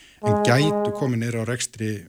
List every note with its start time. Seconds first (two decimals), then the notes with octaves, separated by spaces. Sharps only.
0.23 G#3
0.60 G#3